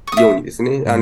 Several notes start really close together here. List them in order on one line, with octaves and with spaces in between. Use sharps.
C#6 D#6 E5